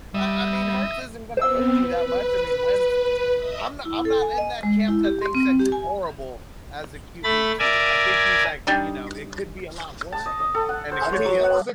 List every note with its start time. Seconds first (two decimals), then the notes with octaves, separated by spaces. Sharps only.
0.14 G3 D#5 E5
1.37 B3 C4 C5 E6
1.76 B4
3.36 D#5 E5 D#6
3.85 E4
4.05 A4
4.22 G#5
4.38 D#5
4.63 G#3
4.88 E4
5.05 G4
5.22 C6
5.35 C4
5.59 G4
5.72 G#5
7.24 A3 B5 A6
7.59 A#4 D5 E5 G#5
8.67 G3 D4 D#4
10.12 A5
10.26 D#5
10.40 D#5
10.55 A4
10.69 F#5
10.92 C5
11.12 C#5
11.25 F#3
11.44 F#5